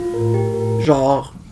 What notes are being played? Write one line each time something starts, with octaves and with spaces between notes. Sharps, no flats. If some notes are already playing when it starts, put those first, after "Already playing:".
Already playing: F4
A2 A#4
G4
A2 A#4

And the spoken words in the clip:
genre,